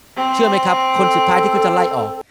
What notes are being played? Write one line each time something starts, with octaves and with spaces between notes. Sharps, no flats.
C4
A4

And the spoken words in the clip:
เชื่อไหมครับ คนสุดท้ายที่เขาจะไล่ออก